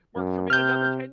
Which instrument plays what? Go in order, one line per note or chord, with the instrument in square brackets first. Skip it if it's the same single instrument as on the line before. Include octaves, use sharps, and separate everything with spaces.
[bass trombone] F#2
[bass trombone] C3 [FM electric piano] F6 G6